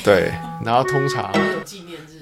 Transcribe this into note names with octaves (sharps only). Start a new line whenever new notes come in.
E3
F#4
D#3 F#4 E5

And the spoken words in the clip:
对，然后通常，然后有纪念日。